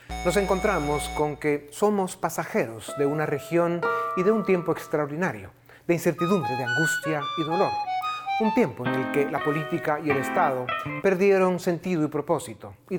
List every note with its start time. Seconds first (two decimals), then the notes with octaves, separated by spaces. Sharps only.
0.10 A#1 F#5 C#7
2.88 E5
3.82 A#4 E5 D6
6.18 D#6
6.42 G#5
6.66 F#6
7.03 C#5
7.20 D6
7.49 G#5
7.86 F#5
8.02 D#6
8.26 G5
8.43 A5
8.86 A3 C4 D#4
9.38 F#4 D#5
10.10 A3 C4 E4 F#4 G4
10.69 D#5 E5
10.86 D3 C5